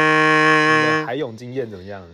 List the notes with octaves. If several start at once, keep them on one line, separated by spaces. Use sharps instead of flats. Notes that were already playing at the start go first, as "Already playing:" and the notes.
Already playing: D#3